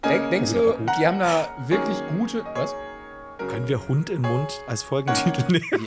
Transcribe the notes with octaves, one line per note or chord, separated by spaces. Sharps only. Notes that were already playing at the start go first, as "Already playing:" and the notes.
C#3 A#3 C#4 D#5 G#5
F#5 A#5
D#3 F#3 A#3 C#4 G#4 C#5
D#5
G#4 C#5
C#3 F#3 C#4 A#4
G#4 C#5
D#3 A#3 C#4 C#5 F#5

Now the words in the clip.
Denk, denkst gut, du, die haben da wirklich gute, was? Können wir Hund im Mund als Folgentitel nehmen?